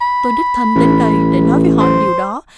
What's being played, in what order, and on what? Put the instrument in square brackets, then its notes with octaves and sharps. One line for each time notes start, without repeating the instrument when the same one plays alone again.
[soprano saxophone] B5
[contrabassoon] A1
[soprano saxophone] C5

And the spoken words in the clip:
tôi đích thân đến đây để nói với họ điều đó